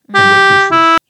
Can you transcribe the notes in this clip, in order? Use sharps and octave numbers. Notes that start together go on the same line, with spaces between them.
G4
E4